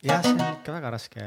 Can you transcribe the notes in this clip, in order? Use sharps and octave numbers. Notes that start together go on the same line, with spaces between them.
A#3 C#4
B3 D#4
D#4 F#4